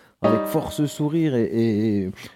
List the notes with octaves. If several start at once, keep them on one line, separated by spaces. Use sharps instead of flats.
G3 D#4 C#5 D#5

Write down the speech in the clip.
avec force, sourire et,